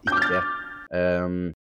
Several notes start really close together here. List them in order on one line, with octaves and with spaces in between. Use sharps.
G6 D6 F6 A6